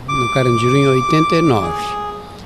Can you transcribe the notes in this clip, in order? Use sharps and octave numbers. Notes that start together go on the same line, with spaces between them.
D6
G#4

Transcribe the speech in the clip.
no Carandiru em 89.